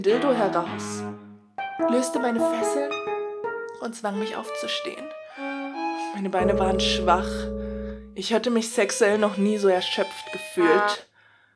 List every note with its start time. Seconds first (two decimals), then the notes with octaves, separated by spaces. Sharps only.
0.10 E2
0.67 G#2
1.58 G5
1.79 E4
2.16 A#4
2.38 E4
2.62 G#4
2.91 D#6
3.07 G#4
3.44 A#4
4.14 A4
4.47 D5
4.95 D#5
5.33 C#4 G5
5.75 E4 G#5
6.38 B1 G#3 A4 C#5 D6
8.72 B4 C5
9.72 G5 A5
10.25 D#5
10.60 G#3 B3 A#4